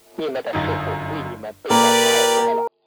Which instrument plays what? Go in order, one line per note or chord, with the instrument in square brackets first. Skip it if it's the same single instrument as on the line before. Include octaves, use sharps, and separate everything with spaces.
[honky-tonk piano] G1 F#2 D#4
[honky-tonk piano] A#2 A#3 [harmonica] G4 B4 D5 [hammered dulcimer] A#4 D6